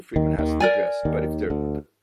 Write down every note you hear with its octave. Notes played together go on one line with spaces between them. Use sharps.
D#2 D#3
D#2 D#3
A#4 D5 G#5
D#2 D#3
D2 D3